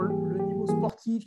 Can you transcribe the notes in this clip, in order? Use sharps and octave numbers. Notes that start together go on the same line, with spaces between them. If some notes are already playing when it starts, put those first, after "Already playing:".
Already playing: G#2 E3 G3 A#3 G#4
G4
G4
E3 G3 A#3 G#4